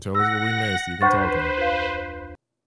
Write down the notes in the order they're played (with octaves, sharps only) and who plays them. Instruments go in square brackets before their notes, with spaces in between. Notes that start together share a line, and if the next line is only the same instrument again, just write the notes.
[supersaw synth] F#5 A#6 [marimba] E6
[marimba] D2 C#6 A6 [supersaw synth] B4 C5
[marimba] F2 F5